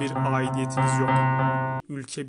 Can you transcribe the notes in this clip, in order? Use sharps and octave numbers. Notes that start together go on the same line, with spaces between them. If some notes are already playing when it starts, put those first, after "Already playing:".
Already playing: C3
C3
C3
C3
C3
C3